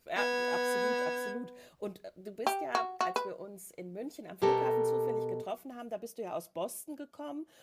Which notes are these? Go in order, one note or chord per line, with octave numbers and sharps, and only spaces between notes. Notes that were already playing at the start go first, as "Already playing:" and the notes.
B3 G#6
G4
F#4
F#4
B4
B2 G4 A4 A#4